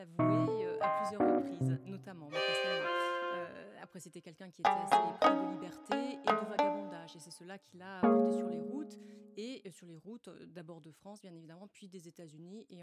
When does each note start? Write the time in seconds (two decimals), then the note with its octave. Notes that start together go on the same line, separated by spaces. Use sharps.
0.19 B2 E3 D#4 E5 C#6
0.48 A4
0.81 D#5 G5 C6
1.20 B3 D4 D#4 F#4 D5 F5
1.38 C#4
1.61 C3
2.32 G4 C5 D5 D#5
2.81 F4
4.65 G3 G4 G#4
4.92 F#3 A3 G#4
5.22 C#4 D#4 D#5
5.92 C#4
6.27 G#3 A3
6.59 D4
8.03 G#3 A#3 G#4 C#5 F5